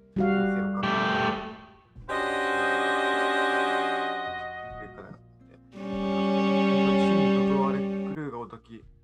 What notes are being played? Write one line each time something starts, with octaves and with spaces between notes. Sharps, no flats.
G3 F#4 F5
A3 G4
C#4 D4 F#4 G4 C5 D#5
G3 C#4